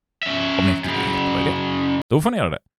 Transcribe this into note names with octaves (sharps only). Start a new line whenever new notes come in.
C#4 E5
F#2 C#3